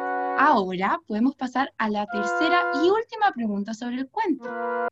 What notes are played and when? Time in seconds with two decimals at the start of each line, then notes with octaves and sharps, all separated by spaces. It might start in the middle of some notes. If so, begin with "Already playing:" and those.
Already playing: C#4 F#4 B4 F#5
2.09 F4 B4 F5
4.41 A#3 F4 B4 F5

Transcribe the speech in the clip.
Ahora podemos pasar a la tercera y última pregunta sobre el cuento.